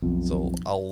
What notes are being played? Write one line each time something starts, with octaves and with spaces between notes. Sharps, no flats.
B1 F2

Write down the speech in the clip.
So I'll